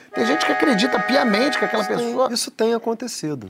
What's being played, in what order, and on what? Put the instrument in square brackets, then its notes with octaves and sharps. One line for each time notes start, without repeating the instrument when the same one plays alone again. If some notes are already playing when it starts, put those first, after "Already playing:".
[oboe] G#4 [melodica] D#5 [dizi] F#5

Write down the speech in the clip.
Tem gente que acredita piamente que aquela isso pessoa. Tem, isso tem acontecido.